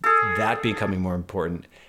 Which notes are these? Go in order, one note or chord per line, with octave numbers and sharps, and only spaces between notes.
G#4 A4